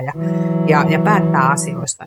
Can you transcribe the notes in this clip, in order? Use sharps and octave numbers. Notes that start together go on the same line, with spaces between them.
E3 F#3